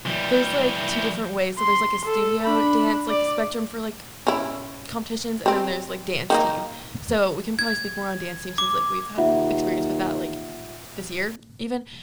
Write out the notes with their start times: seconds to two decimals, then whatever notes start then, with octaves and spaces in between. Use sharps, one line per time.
0.06 E3 G3
1.59 C6
2.05 A4
2.43 D4 B5
3.10 D5
4.27 C#4 E4
5.46 G3 C4
6.30 D#3 A#3 D#4
7.59 G#6
8.58 D6
9.18 D#2 F4 E5 F#5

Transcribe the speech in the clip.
there's like two different ways. So there's like a studio dance like spectrum for like competitions and then there's like dance team. So we can probably speak more on dance team since like we've had experience with that like this year even.